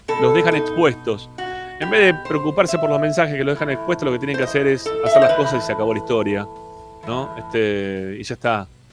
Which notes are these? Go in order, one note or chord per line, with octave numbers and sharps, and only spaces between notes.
B2 A4
D#4
F#4
B2 G4
C5
E5
A2 E3
C5
D#5
A4
E5
D#5
C5
A2 E3 B4
A2 E3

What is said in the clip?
los dejan expuestos. En vez de preocuparse por los mensajes que los dejan expuestos, lo que tienen que hacer es hacer las cosas y se acabó la historia. ¿no? Este, y ya está.